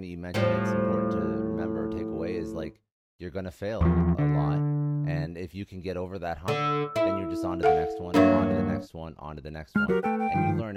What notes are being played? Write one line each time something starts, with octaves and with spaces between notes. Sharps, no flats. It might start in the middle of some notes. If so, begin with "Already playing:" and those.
A2 F3 G3
E2 F3
D3
D3
E4
A4 F5 F#5
G2 F#3 A#3 D4 E5
G#3 F6
F#3 F#4 G4 A#4
A3 A4 B4 G5
G5
G2 D#3 F3